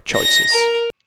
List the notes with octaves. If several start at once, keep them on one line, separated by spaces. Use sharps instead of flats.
A#6
A#4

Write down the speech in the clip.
choices.